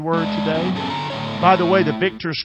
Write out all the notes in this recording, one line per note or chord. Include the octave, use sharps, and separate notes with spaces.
G#3 D4
G2 C#3 F#3 B3 D#4 G#5
C#4 G#4 A4 G#5 A5
D3 A#5
A2 D3 C#5
A3 E4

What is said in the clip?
word today. By the way, the victor's